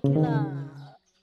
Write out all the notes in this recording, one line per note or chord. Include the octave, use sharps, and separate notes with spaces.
C#3
D#3
C#3